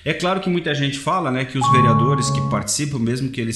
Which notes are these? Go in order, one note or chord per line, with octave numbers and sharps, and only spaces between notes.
A1 D3 A3 G#5 C#6
C#2 C#3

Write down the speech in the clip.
É claro que muita gente fala né, que os vereadores que participam, mesmo que eles